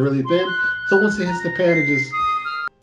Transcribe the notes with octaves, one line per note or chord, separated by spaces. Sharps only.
C6
F#6
F#6
A#5
A#6
C7
D#6
F6